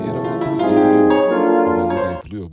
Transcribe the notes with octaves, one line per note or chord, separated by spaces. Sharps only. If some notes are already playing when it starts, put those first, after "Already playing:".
Already playing: F#2 C#3 E3 A3
F4
E4
G3 C4 D#4 F4 G#4
G4
C#5
F#3 A#3 D4 F4 A4
C#5
C5